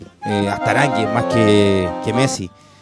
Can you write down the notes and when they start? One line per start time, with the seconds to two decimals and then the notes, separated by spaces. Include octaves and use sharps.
0.22 G#5
0.30 D#4 G5
0.46 F5
0.60 C4 F5
0.76 F5
0.91 F2 F5
1.05 D#5
1.17 F3 C#5
1.31 D#5
1.52 D#4
1.84 C4
2.14 G4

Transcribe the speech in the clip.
Eh, hasta Arangui es más que, que Messi.